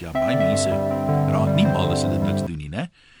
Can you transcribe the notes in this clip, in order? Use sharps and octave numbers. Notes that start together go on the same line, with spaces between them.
C4 E5
D5
D3
E5
G2
G3
C4
D3
G2
G3
C4 C5
D3
G2
G3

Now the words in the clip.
Ja, baie mense raak nie mal as hulle niks doen nie, né?